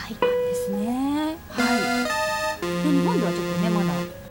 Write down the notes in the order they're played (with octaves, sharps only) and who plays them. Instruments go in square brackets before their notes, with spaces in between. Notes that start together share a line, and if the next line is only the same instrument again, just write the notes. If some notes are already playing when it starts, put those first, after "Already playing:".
[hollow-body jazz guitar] B4
[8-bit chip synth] B3 F5
D#5 A5
F3